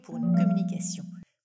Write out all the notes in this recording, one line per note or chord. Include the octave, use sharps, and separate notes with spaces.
A#3
F3
G3
G3